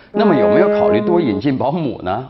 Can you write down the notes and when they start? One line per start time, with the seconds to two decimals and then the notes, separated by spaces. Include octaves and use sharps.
0.16 G#3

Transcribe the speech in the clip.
那么有没有考虑多引进保姆呢？